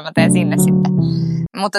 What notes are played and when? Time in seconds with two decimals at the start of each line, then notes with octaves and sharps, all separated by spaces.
0.17 C3 F#3 A3 D4
0.58 D2 D3 F#3
0.97 E2 C3 E3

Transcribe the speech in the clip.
mä teen sinne sitten. Mutta,